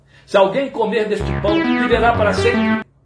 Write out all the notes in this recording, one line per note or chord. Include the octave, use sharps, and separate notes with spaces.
C#2
E4
B3
A#1
F#2
G4
A3